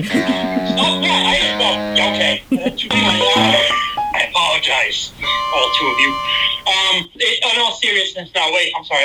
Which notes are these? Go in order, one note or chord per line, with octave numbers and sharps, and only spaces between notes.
F#2
G#2
G#2
B4
A2
D5
D6
G#5
D5 C6